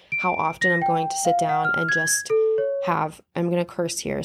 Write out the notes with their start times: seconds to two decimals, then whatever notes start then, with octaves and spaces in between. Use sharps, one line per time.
0.12 D7
0.61 A#6
0.82 G5
1.25 F5
1.49 F#5
1.65 F6
1.89 G#6
2.30 A4
2.58 C#5